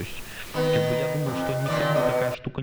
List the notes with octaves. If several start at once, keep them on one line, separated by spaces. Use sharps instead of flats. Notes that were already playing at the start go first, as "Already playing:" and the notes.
D#3 B3
F2
A#2 D#3 D5
B2 D#5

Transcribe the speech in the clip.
есть, как бы я думал, что никому такая штука